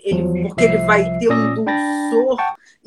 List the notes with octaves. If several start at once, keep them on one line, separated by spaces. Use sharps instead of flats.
E2 F3 F#3
C2 F3 E5 C7
A#2 C#4 D5 D#6 E6 A#6
D4 G5 B5 A6 A#6
F#5 G5 A5 C#6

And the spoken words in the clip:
Ele, porque ele vai ter um dulçor